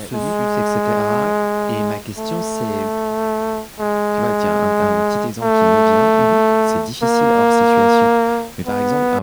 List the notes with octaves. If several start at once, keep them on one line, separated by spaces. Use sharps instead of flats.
G#3
A3
G#3
A3
A#3
B3